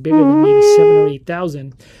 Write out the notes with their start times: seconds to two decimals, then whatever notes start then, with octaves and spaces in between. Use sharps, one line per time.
0.11 D#4
0.22 C#4
0.34 D#4
0.45 G#4